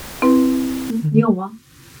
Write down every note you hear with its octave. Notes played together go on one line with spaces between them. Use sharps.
C4 E4 B4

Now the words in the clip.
嗯你有吗？